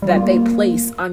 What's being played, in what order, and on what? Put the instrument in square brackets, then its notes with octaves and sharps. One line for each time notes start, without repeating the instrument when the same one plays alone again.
[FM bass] G3
F4
A#3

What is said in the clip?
that they place on